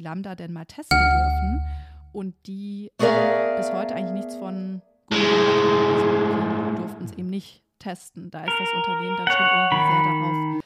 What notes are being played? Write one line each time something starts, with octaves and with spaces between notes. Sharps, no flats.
D2 F#5 F6
A3 B3 G#4 A#4 D5 F5
A2 G#3
A#4
C#5 F#5
D#3 B5